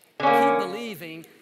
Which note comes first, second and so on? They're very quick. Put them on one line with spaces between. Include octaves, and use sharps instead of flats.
D3 C#4 A#3